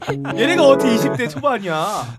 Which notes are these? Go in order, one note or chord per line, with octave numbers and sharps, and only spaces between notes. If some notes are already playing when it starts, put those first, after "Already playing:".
C#3
C#4 E4
C#4
F#3 E4 G#4
G#4 B4
F#3 A4 C#5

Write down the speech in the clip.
얘네가 어떻게 20대 초반이야?